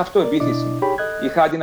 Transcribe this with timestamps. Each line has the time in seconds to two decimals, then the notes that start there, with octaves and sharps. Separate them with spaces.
0.21 A#4 D5
0.40 B2 D4 E4 D5 D#5 D6
0.82 D#4 G4 G#4 C#5 G5 B5
0.98 A4 D#5 F#6 G#6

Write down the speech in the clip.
αυτοεπίθεση. Είχα την